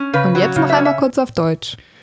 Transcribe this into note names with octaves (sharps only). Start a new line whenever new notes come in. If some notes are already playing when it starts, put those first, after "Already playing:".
Already playing: C#4
C#3 B4
F#3
C#5
C#3
E5
C#4 C#5
E5